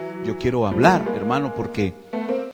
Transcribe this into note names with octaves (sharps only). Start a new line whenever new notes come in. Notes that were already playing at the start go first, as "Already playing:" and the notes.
Already playing: E3 F#3
F3 G3
G#3 A#3
G3 A3
G#3 A#3
A3 B3
A#3 C4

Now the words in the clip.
yo quiero hablar, hermano, porque